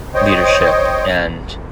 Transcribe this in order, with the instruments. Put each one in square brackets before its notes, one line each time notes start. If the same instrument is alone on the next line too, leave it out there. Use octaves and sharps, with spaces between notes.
[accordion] C5 C#5 D#5 G5